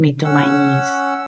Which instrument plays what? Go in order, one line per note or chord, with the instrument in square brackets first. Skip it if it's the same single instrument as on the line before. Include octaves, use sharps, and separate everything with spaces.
[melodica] C#4 F#5 E6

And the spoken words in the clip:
me to my knees.